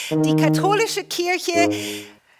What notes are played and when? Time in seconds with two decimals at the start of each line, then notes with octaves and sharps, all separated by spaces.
0.11 D#3
1.55 G#2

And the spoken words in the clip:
Die katholische Kirche